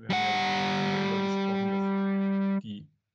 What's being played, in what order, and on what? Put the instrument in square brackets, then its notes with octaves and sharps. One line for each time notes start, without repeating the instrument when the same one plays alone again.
[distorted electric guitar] G3 F#5